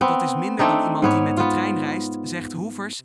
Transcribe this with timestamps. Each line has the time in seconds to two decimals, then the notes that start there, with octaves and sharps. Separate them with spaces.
0.01 B3 C4
0.59 A3 C4 D4 D#4
1.02 G#2 B3 C#5
1.37 B3 F4